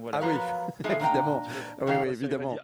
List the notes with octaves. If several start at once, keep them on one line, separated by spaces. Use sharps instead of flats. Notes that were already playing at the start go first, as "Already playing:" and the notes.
F3 F#3 B3 A#4 B4 F5
F3 G#3 A3 C4 D#4 E4
A#2 D4 D#4 B4 G5 A#5
F2 D#3 C#4 A4 C#5 F5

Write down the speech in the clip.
Voilà. Ah oui, évidemment. Oui, oui, évidemment.